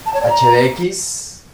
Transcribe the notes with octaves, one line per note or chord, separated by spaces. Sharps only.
A5
C#5
D5
A#5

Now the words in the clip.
HDX.